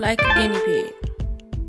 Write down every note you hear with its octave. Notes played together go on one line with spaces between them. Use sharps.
D5
C5
A5
F4
A4